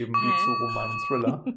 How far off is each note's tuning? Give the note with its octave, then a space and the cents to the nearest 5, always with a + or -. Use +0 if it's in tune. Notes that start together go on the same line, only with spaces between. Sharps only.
D6 -45